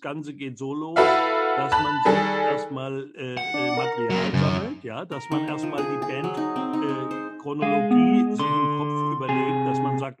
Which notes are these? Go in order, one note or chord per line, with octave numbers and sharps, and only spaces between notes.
E4 F#4 A4 B4 E5 F5
A5 B5 F#6
D#3 G3 G#4 A4
F#5
D4
A#4
F#3 A#3
F#2 C#3
A#4
D#3
C5
F3
G#4
G#4
F#3
D#4
C4
D#4
G#3
C5
G#3 F5
B3
D3 C6
C3 G#4